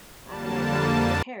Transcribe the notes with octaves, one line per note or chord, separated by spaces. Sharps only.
F2 D3 G3 A#3 A5